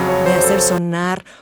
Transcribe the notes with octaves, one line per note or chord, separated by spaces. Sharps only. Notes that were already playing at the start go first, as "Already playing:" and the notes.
Already playing: F2 C#3 F#3
C#5
C5
A4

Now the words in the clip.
de hacer sonar